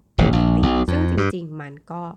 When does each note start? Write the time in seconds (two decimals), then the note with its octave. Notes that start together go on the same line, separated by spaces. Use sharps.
0.18 D#1 A1 G#2
0.33 A#1
0.62 B1
0.88 F2
1.17 G2